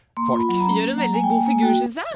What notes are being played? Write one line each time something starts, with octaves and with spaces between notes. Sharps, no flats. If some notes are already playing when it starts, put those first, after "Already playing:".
A#3 C6
F4
B5
F#3
B5
A#5
C#4
A#3
F#3 A#5
A#3 G#5
G5
A#3 G#5
A#3 G#5
F#4 G5